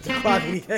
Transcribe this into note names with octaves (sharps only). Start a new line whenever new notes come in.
C4
A#3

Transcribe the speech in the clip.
Dico la verità.